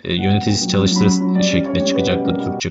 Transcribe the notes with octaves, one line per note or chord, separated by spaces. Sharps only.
B2 F#5
B2
A#3 G5
F#3
C#4
F#3 B5
C#4
F#3
G3 D5
C#4
C#4 C#5
G3
B2 B4
C#4
G3 A#4
B2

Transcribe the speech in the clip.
e, yöneticisi çalıştır şeklinde çıkacaktır Türkçe